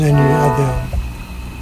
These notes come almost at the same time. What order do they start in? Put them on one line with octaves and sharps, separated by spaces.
A3 F#4 B3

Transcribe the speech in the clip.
then you have the,